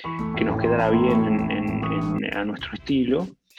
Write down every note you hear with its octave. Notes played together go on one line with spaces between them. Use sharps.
E3 B5 C#6
A3
A2
A1
E3 A#5 C6
A3 A5 B5
A2 A#5 C6
A1 B5 C#6
E3
A3
A2
A1
E3 C#6 D#6
A3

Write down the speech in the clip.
que nos quedara bien a nuestro estilo,